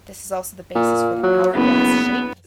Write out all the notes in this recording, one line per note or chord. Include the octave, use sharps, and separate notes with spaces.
A#2
F#3
F#1 B3